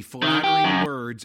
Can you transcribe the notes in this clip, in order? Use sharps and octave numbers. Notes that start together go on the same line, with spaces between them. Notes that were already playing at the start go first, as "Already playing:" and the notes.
D#3
G4
F#2